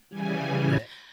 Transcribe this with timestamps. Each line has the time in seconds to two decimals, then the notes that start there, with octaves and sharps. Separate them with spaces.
0.10 C#3 E3 G3 G#5